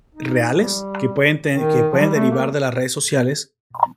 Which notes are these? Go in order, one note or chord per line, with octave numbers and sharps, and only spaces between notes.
D#4
F3
G3
D#3
F3
G3
A3
A#3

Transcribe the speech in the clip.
reales que pueden, que pueden derivar de las redes sociales,